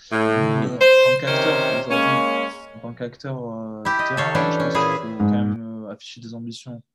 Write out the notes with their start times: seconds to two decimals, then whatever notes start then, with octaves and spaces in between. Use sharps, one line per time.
0.12 A2
0.81 C5
1.27 C3 D#3 C#4 A#4 C5
1.91 G#3 A#3 C#4
3.85 E4 G4
3.99 D#5
4.17 A4 C#5 F5
4.35 E3 C#4 D4 E5 G5
4.60 C#4
4.74 A#2 E3 E4 G#4
5.20 G#2